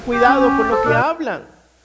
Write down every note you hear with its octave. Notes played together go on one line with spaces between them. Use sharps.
G4
C#4
G4
A4 C5
B2 D4